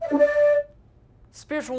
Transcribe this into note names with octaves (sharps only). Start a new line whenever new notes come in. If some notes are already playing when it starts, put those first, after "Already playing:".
E5
D5
D4
D5